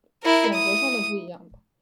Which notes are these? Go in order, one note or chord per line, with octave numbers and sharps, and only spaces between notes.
E4 A#4
D#6